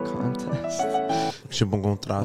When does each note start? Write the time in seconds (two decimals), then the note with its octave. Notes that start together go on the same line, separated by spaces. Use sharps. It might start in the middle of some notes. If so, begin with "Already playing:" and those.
Already playing: E3 G3 B3 A4 B4 C#5
0.19 G3 B3
0.49 E3 D5
0.64 E5
0.79 A3 C#4 F#5
0.94 F#5
1.09 E3 G5